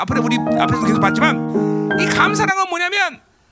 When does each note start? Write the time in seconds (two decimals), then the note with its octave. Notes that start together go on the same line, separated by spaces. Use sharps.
0.11 D#3 A#3 D6
0.28 A#5
0.38 G#5
0.47 D#3 A#3 D#5
0.56 F5
0.65 D#6
0.73 C6
0.83 D#3 A#3 D6
0.94 D#6
1.06 F6
1.18 D#3 A#3
1.54 D#3 G#3
1.90 D#3 G6
1.94 G#3
1.99 F6
2.08 G6
2.17 F6
2.26 D#3 G#3 D#6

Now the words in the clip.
앞으로 우리 앞에서 계속 봤지만 이 감사란 건 뭐냐면